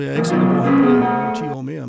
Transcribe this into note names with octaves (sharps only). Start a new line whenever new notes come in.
E2 A2 A#3
F2 B2 F#3 F4
A3 A#3 C4 C#4 B4
B3 G#4
A3 F#5